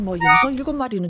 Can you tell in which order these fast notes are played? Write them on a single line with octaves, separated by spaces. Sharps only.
A#5 F#5 D#6 D6